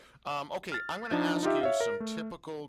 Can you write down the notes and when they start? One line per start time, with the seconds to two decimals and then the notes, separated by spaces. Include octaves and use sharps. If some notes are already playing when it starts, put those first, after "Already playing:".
0.72 F6 A6
1.11 F3 D4 D#4
1.43 D#4 F4 G4 E5
1.61 C#5 E5 F5
1.80 A#4
2.00 A3